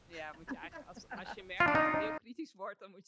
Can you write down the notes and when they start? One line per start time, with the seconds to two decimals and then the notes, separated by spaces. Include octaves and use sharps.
1.60 F4
1.68 D4
1.75 D#4